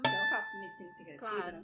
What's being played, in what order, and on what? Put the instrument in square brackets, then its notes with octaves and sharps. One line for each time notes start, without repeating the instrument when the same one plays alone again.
[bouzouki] A5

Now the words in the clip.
Porque eu não faço medicina integrativa, Claro.